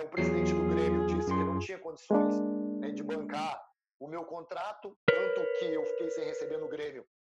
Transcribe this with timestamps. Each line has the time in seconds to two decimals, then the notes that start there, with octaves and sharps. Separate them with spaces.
0.17 E2 F#3 F4 G#4 C7
1.27 F#2 C6
2.11 G#3 A#3 D4
5.08 A#4 B4 C#5